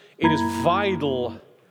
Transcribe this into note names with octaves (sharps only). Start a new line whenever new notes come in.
F#2 A#3 E4 A#5 B5 G#6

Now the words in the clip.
it is vital